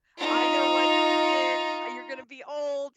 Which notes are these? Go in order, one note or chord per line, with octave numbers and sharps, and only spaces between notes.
D#4 F4